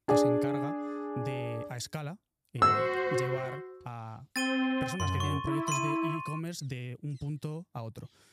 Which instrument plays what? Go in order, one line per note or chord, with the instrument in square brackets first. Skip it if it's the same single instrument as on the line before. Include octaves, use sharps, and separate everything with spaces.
[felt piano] D4 G#4 D5
[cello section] F#4 C5 [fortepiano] E6
[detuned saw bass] C4 [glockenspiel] A6 D#7 G7
[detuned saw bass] F#2 [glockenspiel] C6
[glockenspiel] C#6
[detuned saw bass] E4
[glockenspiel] C6 D#7